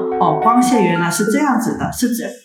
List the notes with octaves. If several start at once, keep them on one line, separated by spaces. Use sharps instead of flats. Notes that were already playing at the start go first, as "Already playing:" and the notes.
Already playing: C4 F#4 A4
F#5
F#5
A5
F6
F#6